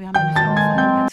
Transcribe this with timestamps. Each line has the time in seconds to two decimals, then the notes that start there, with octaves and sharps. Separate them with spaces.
0.14 D#3 G5 G6
0.36 A5 A6
0.44 G#3
0.57 G#5 G#6
0.71 C4
0.78 G5 G6